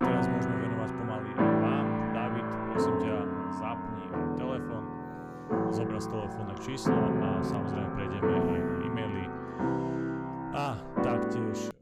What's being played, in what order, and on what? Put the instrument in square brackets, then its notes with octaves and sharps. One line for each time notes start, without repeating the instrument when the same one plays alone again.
[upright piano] E2 C3 F#3 B3
A1 A2 E3 G3 D4
F#2 D3 A3 C4
E1 E2 D3
A1 A2 F#3 A3
E1 D2 C3 F#3 A3
E2 C3 F#3 A3
C2 C3 E3
A2 G3 B3 D4 F#4